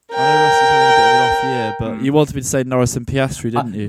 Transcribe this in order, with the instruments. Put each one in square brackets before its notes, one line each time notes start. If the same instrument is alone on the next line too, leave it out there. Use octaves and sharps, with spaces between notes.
[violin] A#4 G5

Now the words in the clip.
I know Russell's having a bit of an off year, but Mm. you wanted me to say Norris and Piastri, Uh, didn't you?